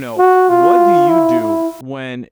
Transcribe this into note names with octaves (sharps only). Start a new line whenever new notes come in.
F#4
F4
E4
E4